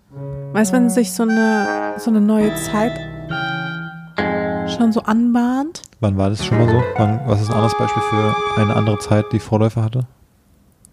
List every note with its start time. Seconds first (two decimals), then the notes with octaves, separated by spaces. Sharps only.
0.12 C#3
0.59 F#3
1.29 G5
1.63 G#2
2.40 B1 D#3 G3 D#4 E4 E5 A6
3.30 C#3 E3 G5 F6
4.18 F2 G#2 G#3
6.39 D2 F#3
6.51 G3 G#3 C#4 D#4
6.64 F#2 A4
6.79 B4 C5
6.96 F5 F#5
7.46 G#4 D6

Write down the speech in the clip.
Weißt, wenn sich so eine, so eine neue Zeit schon so anbahnt. Wann war das schon mal so? Wann, was ist ein anderes Beispiel für eine andere Zeit, die Vorläufer hatte?